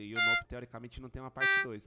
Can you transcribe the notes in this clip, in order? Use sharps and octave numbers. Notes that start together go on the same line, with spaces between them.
F5
G4